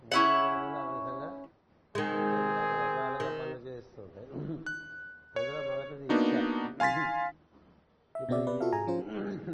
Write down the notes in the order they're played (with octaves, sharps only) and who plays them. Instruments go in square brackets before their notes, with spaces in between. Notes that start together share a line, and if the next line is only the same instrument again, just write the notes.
[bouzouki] C#4 E4 F#5
[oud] D#3 G#3 [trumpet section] C4 G#4
[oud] D#3
[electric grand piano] F#6
C#5
A#3 B3 D4 D#4 F#4
F5 G#5 C6 A6 B6
[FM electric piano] E5
B2 B3 C4 F#4 D5 E5
B3 B4 D5
F4 F#4 A4 E5 F5
G#2 G#4 G#5 A#5
F3 C#4 F4 C5